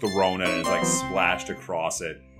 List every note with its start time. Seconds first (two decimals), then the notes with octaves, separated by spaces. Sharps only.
0.05 A6 C7
0.45 C4 D#4 C#5 E5 C#6 E6
0.64 A#3 C4 D5 E5 C6
0.82 E3 F#3 B3
1.03 C#2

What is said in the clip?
thrown in and is like splashed across it.